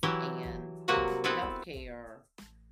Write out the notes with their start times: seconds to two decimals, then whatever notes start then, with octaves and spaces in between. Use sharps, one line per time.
0.03 E3 F#3 E4 G4
0.88 C3 F#3 A#3 F#4 B4 F#5
1.24 B3 C4 E4 A4 B4